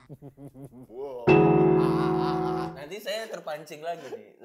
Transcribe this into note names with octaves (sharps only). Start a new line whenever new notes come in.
D2 E3 F#3 G#4 E7